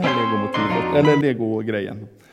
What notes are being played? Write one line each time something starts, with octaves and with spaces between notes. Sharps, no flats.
C4 C#4 E4 C5 C#5 C6
B1 D3 D4 D#4 C6
F2 F#3 D4 D#4 F4
D#3 B5